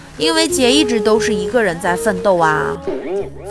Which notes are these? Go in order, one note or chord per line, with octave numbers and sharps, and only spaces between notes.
A#4
G#4
F4
G#4
A#4
G#4